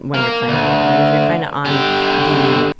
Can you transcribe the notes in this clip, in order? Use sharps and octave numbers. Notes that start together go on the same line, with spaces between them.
A#3
D2
D3 G4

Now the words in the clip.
when you're planning a wedding. And if you're kind of on the